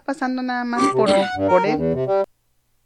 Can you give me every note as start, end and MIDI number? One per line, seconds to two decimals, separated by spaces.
0.76 0.90 67
0.92 1.01 48
1.05 1.21 55
1.21 1.35 78
1.35 1.47 43
1.48 1.63 70
1.64 1.74 51
1.76 1.93 40
1.93 2.04 48
2.06 2.21 55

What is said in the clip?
pasando nada más por, por él.